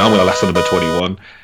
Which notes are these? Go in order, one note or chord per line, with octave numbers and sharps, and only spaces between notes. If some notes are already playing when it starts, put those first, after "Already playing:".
Already playing: B4 D#5
B4 D#5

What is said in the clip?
I'm going to last till number twenty-one,